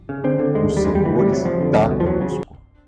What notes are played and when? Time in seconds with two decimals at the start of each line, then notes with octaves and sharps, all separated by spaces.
0.09 C#3
0.24 D3 C4
0.39 D3
0.55 D#2 G#3
0.70 D#2
0.77 G3
0.85 D2 G#3
0.95 G3
1.00 D2
1.05 E3
1.16 C3 G3
1.30 C3 F#3
1.45 F2 F3
1.61 D3
1.75 C2
1.91 B2
2.00 F3
2.06 E2 F#3
2.21 C#3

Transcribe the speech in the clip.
O Senhor está conosco.